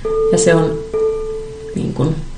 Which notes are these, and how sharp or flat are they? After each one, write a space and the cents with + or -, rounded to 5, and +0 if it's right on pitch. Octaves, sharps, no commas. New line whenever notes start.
A4 +10
A4 -5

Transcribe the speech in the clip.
ja se on niin kuin,